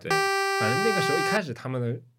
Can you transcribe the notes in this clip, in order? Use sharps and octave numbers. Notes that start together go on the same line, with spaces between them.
G4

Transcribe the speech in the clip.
对，反正那个时候一开始他们的